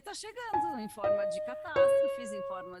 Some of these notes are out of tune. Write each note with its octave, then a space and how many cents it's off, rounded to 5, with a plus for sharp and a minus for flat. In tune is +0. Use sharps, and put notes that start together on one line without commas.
G#5 +25
D#5 -25
C#5 -15